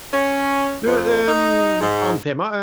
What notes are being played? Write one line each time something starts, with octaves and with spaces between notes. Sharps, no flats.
C#4
F2
D#4
G#2